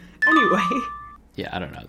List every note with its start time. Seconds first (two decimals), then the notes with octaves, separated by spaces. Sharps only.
0.22 A6
0.27 C6
0.32 D#6
0.36 D6